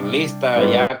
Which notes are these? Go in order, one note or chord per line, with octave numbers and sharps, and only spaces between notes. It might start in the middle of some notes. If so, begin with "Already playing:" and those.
Already playing: C3 G3 D4
G#2 G3 B3 D4 F4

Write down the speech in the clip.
lista, ya